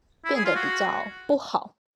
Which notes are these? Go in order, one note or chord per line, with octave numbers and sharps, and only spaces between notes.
E4
G#4
F4
F#4